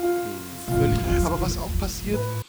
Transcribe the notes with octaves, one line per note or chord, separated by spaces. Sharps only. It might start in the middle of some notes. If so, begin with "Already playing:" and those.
Already playing: F4
B2 F4
A#2
G#2
F#2
E2 F4
F2
C3
A#2
E2
F2
E2
F2
F#2
G2
A2
B4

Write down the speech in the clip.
So, das ist völlig Aber was auch passiert,